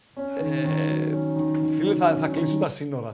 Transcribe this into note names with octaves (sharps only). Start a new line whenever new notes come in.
C#4
D#3
D#3
F#3
C#4
D#3
D#3
F#3
C#4
D#3